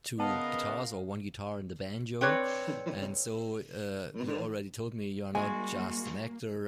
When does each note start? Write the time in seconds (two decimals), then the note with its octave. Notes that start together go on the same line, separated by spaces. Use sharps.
0.20 C#3 B3 A#4 D#5 F5 A5
2.21 C4 B4 C#5 D5
5.35 G3 G#3 A#3 F#4 G#5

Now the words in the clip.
two guitars or one guitar and the banjo, and so uh, mm-hmm. you already told me you are not just an actor